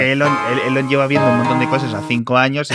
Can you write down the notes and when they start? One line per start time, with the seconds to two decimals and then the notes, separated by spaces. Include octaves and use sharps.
0.24 C#4 E4 A4 C5 C6 D#6
1.15 D#4 G#4 C5 D#5
1.44 D#3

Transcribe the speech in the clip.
Es que Elon, el- Elon lleva viendo un montón de cosas a cinco años y